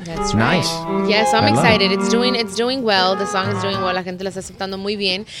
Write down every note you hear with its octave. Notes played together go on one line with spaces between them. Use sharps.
G3 G#4
E3 E4
G3 E4
C5 G#5
F#3 A#3
G3 A#3
A3 B3
G#4
A2 D#3 F3 A#3
F#3
D#2 F#3 G4